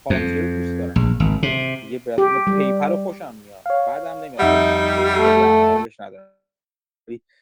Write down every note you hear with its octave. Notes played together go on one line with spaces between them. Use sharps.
F2
A#1
G#1
C3
G4
G3
C#5 F5
F2 G3 D#4 E5 F#5
A3